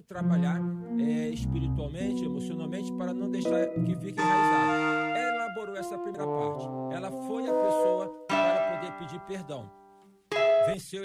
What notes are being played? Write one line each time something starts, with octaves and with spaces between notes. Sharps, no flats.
F3
A#3
C2
F#3 B3
E4 B4 D#5
B2 E3 F3 D#4
D#3 A5
F5
F4
D3
C3
C4
D#4 B4
G3 D4 E5
G#4 E5